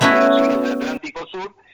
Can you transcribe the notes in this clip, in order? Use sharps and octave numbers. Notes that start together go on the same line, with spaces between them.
A3 B3 C#4 E4 F#4